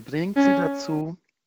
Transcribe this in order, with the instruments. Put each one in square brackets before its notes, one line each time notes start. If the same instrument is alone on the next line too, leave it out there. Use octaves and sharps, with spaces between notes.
[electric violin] C#4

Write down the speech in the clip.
bringt sie dazu,